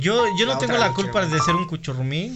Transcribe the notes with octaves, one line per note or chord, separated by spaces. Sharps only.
A#5
A#5
E6
D6
C6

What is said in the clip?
Yo, yo no tengo la culpa de ser un cuchurrumín,